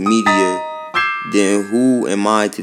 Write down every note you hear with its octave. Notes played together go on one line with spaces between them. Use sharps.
D#6
D#5 A#5 D#6 A6 B6
D6 E6 G6 G#6 C7 E7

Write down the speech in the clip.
media, then who am I to